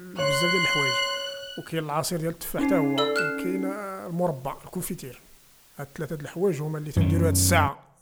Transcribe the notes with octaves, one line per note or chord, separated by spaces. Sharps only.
C#5 C6 F#6
C#4 D#4 C7
A4 D5 E6
F6 F#6 E7
F#2 D#3